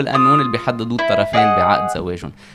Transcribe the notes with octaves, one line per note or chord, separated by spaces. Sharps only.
F4 D#6
E4
G#4 D#5 F5 F#5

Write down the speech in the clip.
القانون اللي بيحددوه الطرفين بعقد زواجهم.